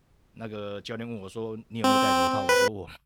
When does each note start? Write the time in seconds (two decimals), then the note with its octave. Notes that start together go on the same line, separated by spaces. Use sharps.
1.84 C4
2.49 B4